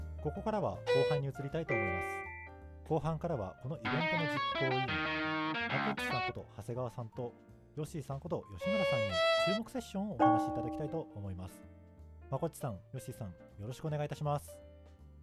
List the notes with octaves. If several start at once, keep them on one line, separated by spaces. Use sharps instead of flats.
B4
F4 G4 C#5 B6 C7 D7
B2
D#4
D4
C#5
E4
G4
D#3
D#3
A#3
C#2
B3
F#4
C#5
E5
D#4 C5 D5 G5 C#6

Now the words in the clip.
ここからは後半に移りたいと思います。後半からはこのイベントの実行委員、まこっちさんこと長谷川さんと、ヨッシーさんこと吉村さんに注目セッションをお話しいただきたいと思います。まこっちさん、ヨッシーさん、よろしくお願いいたします。